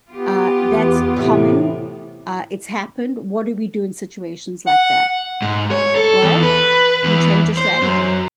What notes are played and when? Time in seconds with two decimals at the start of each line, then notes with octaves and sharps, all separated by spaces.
0.11 B3 F4 G4
0.66 E2
1.17 A2 C3 E3
4.67 F#5
5.42 G#2
5.71 C#5
5.96 A4
6.22 E2
6.43 B4
7.04 E2
7.57 C5
7.82 F#2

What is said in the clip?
Uh, that's common. Uh, it's happened. What do we do in situations like that? Well, you change your strategy.